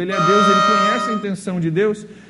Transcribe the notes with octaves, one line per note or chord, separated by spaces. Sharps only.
G3 D#5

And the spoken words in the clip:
Ele é Deus, ele conhece a intenção de Deus